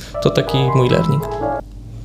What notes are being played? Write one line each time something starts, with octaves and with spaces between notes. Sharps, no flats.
D5 E5
A#4 D#5 F#5 G#5 B5
B5 C6
G#2 E3 B5 E6
G#4 A4 E5 G#5
D4 E4 C#5 D5 F5 G#5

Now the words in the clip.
To taki mój learning.